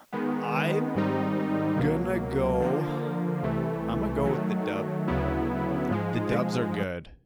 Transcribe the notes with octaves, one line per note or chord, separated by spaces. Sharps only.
D#3 G#3 B3
G#2 D#3 G3 C4 D#4
C#2 B2 F#3 A#3
D3 F3 A#3
C2 C3 E3 A3
D#3 F#3 A3
D2 C#3 F#3 B3 E4
G#2 F3 G#3